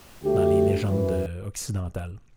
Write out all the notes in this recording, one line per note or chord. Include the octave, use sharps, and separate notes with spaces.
D2 A3 G4
F#2 E3